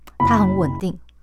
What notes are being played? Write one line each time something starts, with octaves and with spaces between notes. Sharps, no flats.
F#1 B5